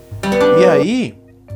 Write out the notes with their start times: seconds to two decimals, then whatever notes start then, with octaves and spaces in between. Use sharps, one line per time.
0.23 G3
0.32 B3
0.40 D4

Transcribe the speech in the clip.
E aí,